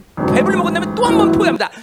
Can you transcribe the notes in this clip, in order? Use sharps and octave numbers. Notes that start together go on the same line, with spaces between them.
A1 G#2 F#3 A3
A1 A2 F#3 B3 E4